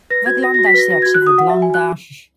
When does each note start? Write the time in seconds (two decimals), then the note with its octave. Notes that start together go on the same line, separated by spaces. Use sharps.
0.10 B4 A#6
0.26 F#4 G#6
0.42 F#4 A#6
0.54 A#6
0.59 F#4
0.66 B6
0.74 B4 A#6
0.90 F#4 A#6
1.02 G#6
1.06 F#4
1.14 F#6
1.22 F#4 D#6
1.38 F#4 F#5
1.50 E5
1.54 F#4
1.62 G#5
1.70 F#4 F#6